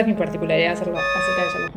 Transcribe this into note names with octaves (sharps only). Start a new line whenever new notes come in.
G#3
C#5 D#6 A6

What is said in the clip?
es mi particularidad acerca de Sherlock